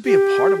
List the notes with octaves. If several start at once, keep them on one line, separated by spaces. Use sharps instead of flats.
G4